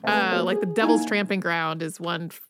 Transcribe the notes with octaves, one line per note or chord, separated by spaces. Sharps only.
C3 A3 F4 A4 B4
A3 A#3 C4 C#4 F#4
G#4
A#3 D#4 E4 A#4 F5 G#5